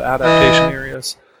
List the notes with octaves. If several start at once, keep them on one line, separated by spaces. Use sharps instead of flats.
E3 D#5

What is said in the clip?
adaptation areas.